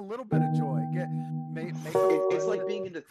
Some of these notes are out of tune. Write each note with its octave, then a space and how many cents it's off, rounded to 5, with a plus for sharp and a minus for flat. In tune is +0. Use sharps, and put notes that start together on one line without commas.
D#3 +0 B3 -35 G5 +0
F#4 +35 A#4 +0 C#5 +35